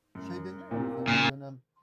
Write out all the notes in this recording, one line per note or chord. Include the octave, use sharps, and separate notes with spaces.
F#2
A#2
C3
A#2 C#3